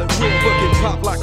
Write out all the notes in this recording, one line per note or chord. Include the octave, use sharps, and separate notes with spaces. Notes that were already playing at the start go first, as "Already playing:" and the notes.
D#3 C5 C6